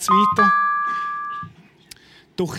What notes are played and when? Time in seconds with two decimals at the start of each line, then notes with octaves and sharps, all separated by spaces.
0.08 C6 D#6
0.39 D6 G#6